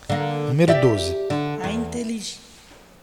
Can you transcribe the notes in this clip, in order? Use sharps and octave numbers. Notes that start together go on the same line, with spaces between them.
D3 A#3
G4 D5 E5
D3
E2